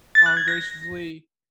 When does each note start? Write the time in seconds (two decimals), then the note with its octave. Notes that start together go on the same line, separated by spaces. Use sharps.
0.15 A6
0.26 F#6
0.37 G#6
0.48 A#6